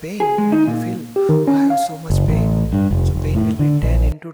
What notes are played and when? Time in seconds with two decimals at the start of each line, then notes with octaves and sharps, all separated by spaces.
0.20 G#4
0.38 G#3
0.52 D#4
0.68 A#2
1.16 G4
1.29 D#3
1.47 C#4
1.70 F5
2.10 F#1
2.28 A1
2.73 G2
2.91 F1
3.15 F1
3.35 A2
3.59 D3
3.83 A#1